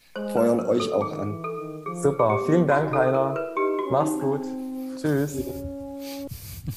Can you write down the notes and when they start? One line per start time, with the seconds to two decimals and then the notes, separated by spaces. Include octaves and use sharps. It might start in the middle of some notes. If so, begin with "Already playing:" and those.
0.16 G#3 C5
0.37 B4
0.59 F#3 A#4
0.80 A4
1.01 D#3 G#4
1.30 E3
1.44 A4
1.58 D#3
1.86 F3 G#4
2.19 G#4
2.30 G4
2.44 B3
2.71 D#4 F#4
2.93 A4
3.14 E4 A#4
3.36 B4
3.57 D#4 G4
3.79 F#4
3.85 C#4
4.00 D#4
4.14 C4
4.21 D4
5.28 C#4